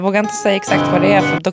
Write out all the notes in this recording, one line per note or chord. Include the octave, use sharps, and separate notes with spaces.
G#4
G2 B2 D3 E3 F3 C4
B3 D4 B4 C5 F#5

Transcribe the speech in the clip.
vågar inte säga exakt vad det är, för då